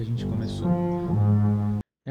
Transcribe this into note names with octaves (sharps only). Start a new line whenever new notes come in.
G1
F3
G#2